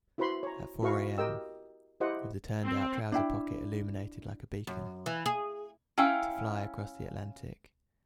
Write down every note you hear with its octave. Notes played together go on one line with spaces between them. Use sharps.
E4 F#4 B4 C5 B5 C6
C#5 A#5
E4 F#4 B4 F5 C#6
G4 A#4 D#5 G5 E6
E4 G4 C5 D#5 F#5
C4
D4 E4 G5
F#2
E3
G#4
C#4 E4 F5 G5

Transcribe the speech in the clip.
At 4am, with the turned out trouser pocket illuminated like a beacon. To fly across the Atlantic,